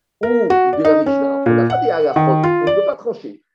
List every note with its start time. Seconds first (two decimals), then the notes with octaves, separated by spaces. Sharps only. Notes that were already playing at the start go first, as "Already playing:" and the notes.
0.23 A#4
0.50 F#4
0.73 D5
0.85 D#4
1.06 C#4
1.46 A#2
1.70 F#5
2.16 D#3
2.43 F4
2.67 D5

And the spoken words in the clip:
ou de la Mishnah, on n'a pas des halachot, on ne peut pas trancher.